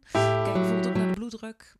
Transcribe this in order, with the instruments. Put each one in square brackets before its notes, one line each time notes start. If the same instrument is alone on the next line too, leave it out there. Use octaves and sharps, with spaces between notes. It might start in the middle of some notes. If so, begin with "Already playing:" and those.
[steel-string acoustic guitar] A2 [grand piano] E4 G4
[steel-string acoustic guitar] F#3
F#3